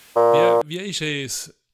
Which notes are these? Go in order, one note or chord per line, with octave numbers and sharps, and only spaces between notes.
A#2